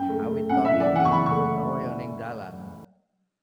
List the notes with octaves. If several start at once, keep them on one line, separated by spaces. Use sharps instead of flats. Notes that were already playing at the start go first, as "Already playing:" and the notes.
Already playing: F#2 G5
A3
A3
F#2 F#5
E5
F#2
D5
E3 F#5
C#6
E3 B5
C#6
A3